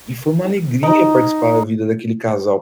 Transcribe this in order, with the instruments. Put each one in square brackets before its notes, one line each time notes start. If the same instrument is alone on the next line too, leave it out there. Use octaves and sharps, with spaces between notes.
[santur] D#4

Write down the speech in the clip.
E foi uma alegria participar da vida daquele casal.